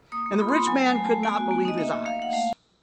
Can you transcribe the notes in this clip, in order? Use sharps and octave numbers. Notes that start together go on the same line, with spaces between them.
A#3 D#6
A#3
F4 B5
C6
A#3 B5
F#3 G#5
A3 G#5
A3
A5
A3
B3 G#5
F#4
B3
D#4 D#5
A#3 E5
A#3
A#3 F5
A#3 F#5
A3 F5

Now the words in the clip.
And the rich man could not believe his eyes.